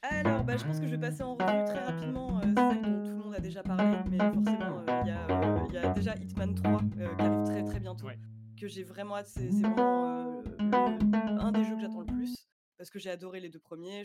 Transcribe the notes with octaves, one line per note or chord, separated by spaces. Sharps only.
F#2
A2
B2
A2
D#3
E3
F#3
G#3
F#3
E3
D#3
E3
F#3
G#3
B3
A3
G#3
E3
F#3
G#3
F#3
F#3
G#3
G#3
A3
F#3
A2
B2
G#2
E2
F#2
G#2
E2
E2
F#2
F#2
F#2
F#2
G#2
G#2
G#2
F#2
G#2
A2
B2
G#3
A3
B3
A3
G#3
B3
A3
G#3
A3
G#3
G#3
A3
B3